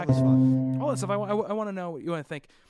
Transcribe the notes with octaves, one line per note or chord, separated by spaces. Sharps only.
C3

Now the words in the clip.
that was fun. All that stuff. I, want to know what you want to think.